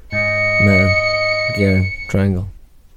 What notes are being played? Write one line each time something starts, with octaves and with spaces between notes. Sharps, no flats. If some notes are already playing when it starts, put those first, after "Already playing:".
G#2 D#5 C#7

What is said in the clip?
man, girl, triangle,